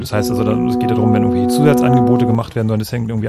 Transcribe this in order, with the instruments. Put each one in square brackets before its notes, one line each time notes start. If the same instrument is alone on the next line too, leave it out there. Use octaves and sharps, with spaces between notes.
[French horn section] B3 F#4